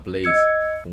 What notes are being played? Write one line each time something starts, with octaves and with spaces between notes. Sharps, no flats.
D#5 E6 G#6 C#7